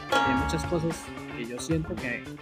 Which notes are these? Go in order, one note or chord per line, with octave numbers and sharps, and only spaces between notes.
A#3 C#4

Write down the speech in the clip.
hay muchas cosas que yo siento que